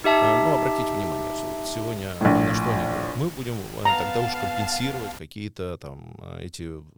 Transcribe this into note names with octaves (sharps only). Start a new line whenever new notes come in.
D#4 G4 E5 A5
A#1 A2
B3 F5 A5 A#5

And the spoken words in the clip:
Но обратите внимание, что сегодня на что они говорят? Мы будем э, тогда уж компенсировать какие-то там эти